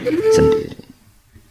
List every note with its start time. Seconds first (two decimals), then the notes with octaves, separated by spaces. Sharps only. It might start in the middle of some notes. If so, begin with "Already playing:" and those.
0.05 B4
0.11 D#4
0.17 F4
0.22 A4